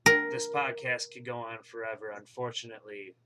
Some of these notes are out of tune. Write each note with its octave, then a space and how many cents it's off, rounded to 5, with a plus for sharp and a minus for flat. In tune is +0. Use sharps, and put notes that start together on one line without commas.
A#4 +5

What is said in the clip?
This podcast could go on forever. Unfortunately